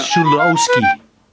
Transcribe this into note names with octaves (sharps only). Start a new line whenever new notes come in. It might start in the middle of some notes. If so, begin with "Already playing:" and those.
G#5
B5
F5
A#5
B4
G5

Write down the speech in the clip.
Szulowski.